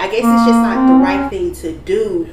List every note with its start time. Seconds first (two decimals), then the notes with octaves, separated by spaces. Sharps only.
0.23 A#3
0.74 C4
0.99 C#4